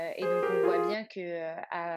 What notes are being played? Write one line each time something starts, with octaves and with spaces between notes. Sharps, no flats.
G#4 C5
G4 A#4
F4 G#4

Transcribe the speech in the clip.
et donc on voit bien que